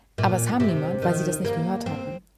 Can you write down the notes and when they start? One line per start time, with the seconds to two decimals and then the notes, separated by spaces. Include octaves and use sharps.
0.18 A#2
0.60 C3
1.02 D#3
1.45 A#3
1.86 C4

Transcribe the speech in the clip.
aber es haben niemand, weil sie das nicht gehört hatten.